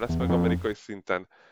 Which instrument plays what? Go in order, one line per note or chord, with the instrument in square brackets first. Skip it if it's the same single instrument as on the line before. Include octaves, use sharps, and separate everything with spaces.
[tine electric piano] E2
F2
F2